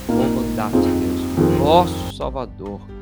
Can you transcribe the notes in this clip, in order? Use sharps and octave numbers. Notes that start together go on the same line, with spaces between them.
A#2 A#3 D#4
F2 F3 C4 D#4 G#4
F2 D#3 C4 F4 G#4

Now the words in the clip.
por mandato de Deus, nosso Salvador.